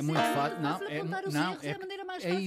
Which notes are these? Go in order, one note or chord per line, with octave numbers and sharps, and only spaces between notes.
A#3 D#4 A4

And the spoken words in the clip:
É muito, é muito fácil não, é, apontar os não, erros, é, é a maneira mais é fácil.